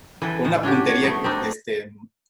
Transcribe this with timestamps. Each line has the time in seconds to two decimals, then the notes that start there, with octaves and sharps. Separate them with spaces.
0.22 E3 A4 B4 G5
0.44 A2 D#3 F4
0.63 C#4 D4 F#4 G4
0.87 C#5 D5
1.03 A3 B3
1.24 C4 D4 D#4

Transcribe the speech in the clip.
con una puntería este,